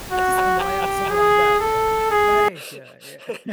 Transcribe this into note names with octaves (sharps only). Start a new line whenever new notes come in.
F#4
G4
G#4
A4
G#4